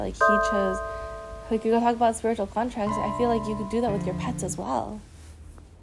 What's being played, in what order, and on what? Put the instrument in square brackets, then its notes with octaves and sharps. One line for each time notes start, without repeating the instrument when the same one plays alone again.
[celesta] A4 D5 E5 C6 D#6 G6
[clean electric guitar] C2 D4 [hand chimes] E5 B5 C6
[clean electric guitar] F2 D3 [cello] F3